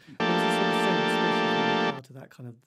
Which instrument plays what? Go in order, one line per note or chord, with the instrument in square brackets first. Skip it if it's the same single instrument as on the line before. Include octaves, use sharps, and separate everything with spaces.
[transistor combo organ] F3 A3 A#3 D4 G4 A4